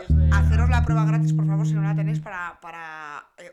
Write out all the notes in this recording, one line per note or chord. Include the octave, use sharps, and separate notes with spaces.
D#1 D#2
D#3